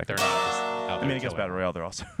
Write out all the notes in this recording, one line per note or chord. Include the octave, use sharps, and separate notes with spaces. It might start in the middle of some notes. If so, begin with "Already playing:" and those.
F#3 A#3 D4 E5